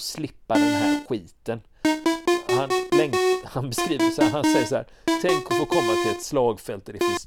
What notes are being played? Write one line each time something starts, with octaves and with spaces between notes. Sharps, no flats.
D4
D#4
E4
F4
F#4
F#4
F4
F#4
F4
E4
D#4
D#4
E4
F#4
F4
F4
F4